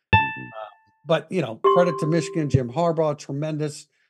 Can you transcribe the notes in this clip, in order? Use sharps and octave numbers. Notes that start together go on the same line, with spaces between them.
A5
G4 C6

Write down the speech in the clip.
Mm-hmm. Uh, but you know, credit to Michigan, Jim Harbaugh, tremendous